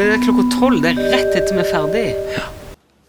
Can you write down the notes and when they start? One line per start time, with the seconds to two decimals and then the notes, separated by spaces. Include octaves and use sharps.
0.02 B3
0.97 G4 D5 D#5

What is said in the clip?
det er klokka tolv, det er rett etter vi er ferdig. Ja.